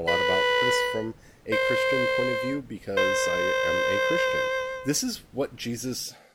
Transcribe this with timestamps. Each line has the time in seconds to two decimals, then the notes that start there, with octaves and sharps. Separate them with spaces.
0.08 B4
1.52 C5
2.97 C5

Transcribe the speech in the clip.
lot about this from a Christian point of view because I am a Christian. This is what Jesus